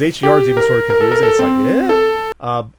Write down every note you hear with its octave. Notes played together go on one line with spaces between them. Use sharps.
G4
A#4
A#4
A4
A#4
A4
C4
A4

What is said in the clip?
HDR is even sort of confusing. It's like, eh. Uh,